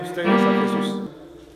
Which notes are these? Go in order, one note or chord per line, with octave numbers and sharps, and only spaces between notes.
G3 A#3 B3